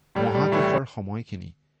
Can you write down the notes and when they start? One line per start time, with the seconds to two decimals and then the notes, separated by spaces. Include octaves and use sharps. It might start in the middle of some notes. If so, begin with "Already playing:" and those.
0.15 A2 G3
0.35 G3
0.52 A2 E3 A3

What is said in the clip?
মহাক্লেশৰ সময়খিনি